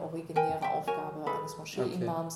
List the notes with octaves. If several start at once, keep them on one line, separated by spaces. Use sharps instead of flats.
A#4 G5 G#5
E5 G5
F#4 A#4 C#5 G#5
G#4 A4 B4 B5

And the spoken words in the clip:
originäre Aufgabe eines Moschee-Imams.